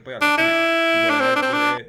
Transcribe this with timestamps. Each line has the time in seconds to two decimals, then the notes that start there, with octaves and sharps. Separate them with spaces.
0.21 D4
0.38 E4
1.10 D4
1.20 C4
1.36 D4
1.42 C4
1.53 D4